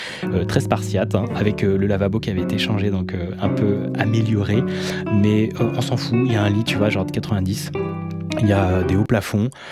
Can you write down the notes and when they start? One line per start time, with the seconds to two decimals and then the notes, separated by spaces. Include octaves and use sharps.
0.23 G#2 D#3 F#3
1.24 A#3
1.30 D#2 D3 F#3 A3
2.37 F#2 D#3 F#3 C4
3.45 C2 C3 D#3 F#3 C#4
3.99 D4
4.52 F#2 D3 F#3
5.06 E4
5.59 F2 C#3 E3 F4
6.13 F#4
6.29 F4
6.40 E4
6.67 F#2 D3 F3 D4
6.74 C#4
6.81 D4
7.75 G2 E3 G4
8.30 D#4
8.43 E4
8.56 F4
8.70 F#4
8.82 C#3 E3 G4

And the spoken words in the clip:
Euh, très spartiate, hein, avec le lavabo qui avait avait été changé, donc un peu amélioré. Mais on s'en fout, il y a un lit, tu vois, genre de 90 il y a des hauts plafonds